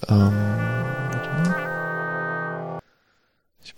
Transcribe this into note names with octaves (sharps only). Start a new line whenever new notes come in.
C#4
F2 C3 E3 D4
D4
D4
D4
D#4
D4
D#4